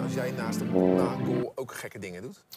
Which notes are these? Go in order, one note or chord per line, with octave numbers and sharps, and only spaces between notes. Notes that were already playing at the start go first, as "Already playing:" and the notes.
Already playing: C3 E3 G3 C4
G#2 F3 A3 D4
F#2 C3 D#3 G3 C4 E4